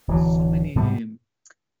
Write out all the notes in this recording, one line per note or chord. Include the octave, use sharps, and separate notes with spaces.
D1 E3 F#3
G#2 C3 G3 B3